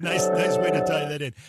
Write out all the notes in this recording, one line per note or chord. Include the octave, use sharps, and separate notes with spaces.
C2 D3 F#3 A4